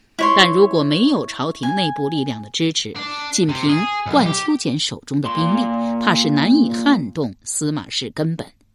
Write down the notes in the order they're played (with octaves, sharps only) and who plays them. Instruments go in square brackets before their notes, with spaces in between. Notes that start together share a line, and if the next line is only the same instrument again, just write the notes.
[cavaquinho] E4 C#5 C6
G#5
[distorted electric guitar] D4
C3
G#4
B1
G4
[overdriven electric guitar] A#2 C6